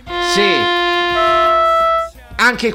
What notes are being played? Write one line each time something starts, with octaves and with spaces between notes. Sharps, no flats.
F4
E5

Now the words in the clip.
se anche